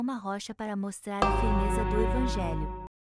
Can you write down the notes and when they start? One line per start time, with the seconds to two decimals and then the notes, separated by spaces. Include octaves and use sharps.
1.22 G#1 F#3 G4 A#5 E7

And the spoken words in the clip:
uma rocha para mostrar a firmeza do Evangelho.